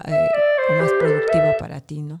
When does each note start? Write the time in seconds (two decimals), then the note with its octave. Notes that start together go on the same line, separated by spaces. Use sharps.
0.10 E5
0.34 D5
0.58 C5
0.81 G4
1.01 B4
1.05 A4
1.29 E5